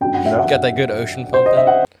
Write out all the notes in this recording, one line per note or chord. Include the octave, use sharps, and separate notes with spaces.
G1 F#2 F#3 G5
F#5
E5
F#5
C5
D#5
E5
F#5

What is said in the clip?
You know, Got that good ocean pump in.